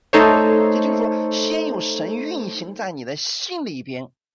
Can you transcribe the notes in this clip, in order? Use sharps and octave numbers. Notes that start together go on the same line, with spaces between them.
A3 D#4 A4 C5 C#5